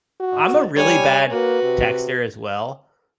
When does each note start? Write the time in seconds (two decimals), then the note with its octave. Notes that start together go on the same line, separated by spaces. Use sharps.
0.20 F#4
0.76 G3 C#5 G#5
1.31 A#3 F#4 B4
1.63 C3